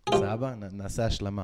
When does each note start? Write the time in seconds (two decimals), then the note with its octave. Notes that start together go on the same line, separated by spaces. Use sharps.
0.07 G#4
0.12 G#2 F3 F4 G4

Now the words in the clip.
נ- נעשה השלמה.